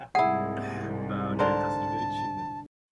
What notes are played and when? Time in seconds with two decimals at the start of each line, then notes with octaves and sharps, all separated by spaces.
0.15 C2 G#2 E4 G#4 F#5
1.39 D3 A#4 C5 A5